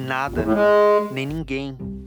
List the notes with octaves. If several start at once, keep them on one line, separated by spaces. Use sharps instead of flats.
E2
A2
G#3